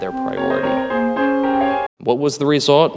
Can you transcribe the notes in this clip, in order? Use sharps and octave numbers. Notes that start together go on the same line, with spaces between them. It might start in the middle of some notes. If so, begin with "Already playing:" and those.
Already playing: G4
C4
C4 A#4 C#5
C5 D#5
C4 A#4 C#5
A#4 C#5
A#3 G#4 C5
C#4 G#4 C5
G4 A#4
G5
C#5 F5
G#5